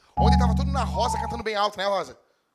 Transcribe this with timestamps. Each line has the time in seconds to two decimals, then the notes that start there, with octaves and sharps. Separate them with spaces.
0.17 D2 C#3 F#3 A#3 F#5 G#5
0.94 A#5
1.05 A5
1.16 G#5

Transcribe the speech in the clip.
Ontem estava todo na Rosa cantando bem alto, né, Rosa?